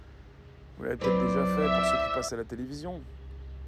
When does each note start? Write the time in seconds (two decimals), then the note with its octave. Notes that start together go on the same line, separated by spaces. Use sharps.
1.01 F#3 C4 E4 B4 C5 D5
1.60 E5